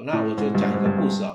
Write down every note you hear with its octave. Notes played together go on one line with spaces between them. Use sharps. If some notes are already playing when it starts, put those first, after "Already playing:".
A2
G#2
G2
G#2
G#2
G2
G2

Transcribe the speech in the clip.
那我就讲一个故事啊。